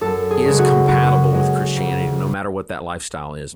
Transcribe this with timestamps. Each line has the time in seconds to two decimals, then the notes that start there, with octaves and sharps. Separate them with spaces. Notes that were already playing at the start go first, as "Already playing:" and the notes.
0.01 F#2 A4
0.31 G#4
0.46 C#3 G#3 B3
0.59 F#4
0.88 F#2 F#4
1.06 F#4
1.32 C#3 G#3 B3
1.75 F2